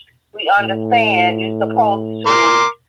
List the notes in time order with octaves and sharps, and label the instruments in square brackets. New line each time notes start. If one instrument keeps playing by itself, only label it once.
[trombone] A2
[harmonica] A#4 C6 D6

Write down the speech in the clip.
we understand you're supposed to